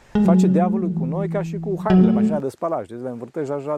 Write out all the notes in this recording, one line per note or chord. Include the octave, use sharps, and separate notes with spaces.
G#3
F#3
G#3
A3
F#3
E3
F#3
F#3
A3
G#3
A3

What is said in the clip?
face diavolul cu noi ca și cu hainele, mașina de spălat, știți, le învârtești așa